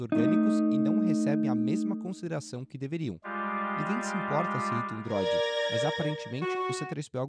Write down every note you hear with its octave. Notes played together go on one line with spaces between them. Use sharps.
A3 D#4
G3 G#3 F4 G4
A#4 D5 G#6 A#6
F#4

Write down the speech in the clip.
orgânicos e não recebem a mesma consideração que deveriam. Ninguém se importa se irrita um droid, mas aparentemente o C3PO